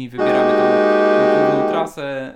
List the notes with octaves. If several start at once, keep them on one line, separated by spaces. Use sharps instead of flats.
G#3 A#3 D#4 F#4 G4